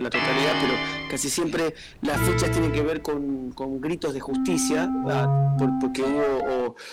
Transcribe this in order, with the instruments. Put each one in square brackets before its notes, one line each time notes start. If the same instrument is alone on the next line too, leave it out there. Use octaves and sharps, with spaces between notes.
[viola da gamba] D#3 C#4 F#4 [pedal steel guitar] D#4 G#4 E5 [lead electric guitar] D5 [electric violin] C6
[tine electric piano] B1 A#2 F6 [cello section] E4 A4
[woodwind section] C4
C#3
C4
E5
F5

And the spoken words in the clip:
la totalidad, pero casi siempre las fechas tienen que ver con, gritos de justicia, ah, porque hubo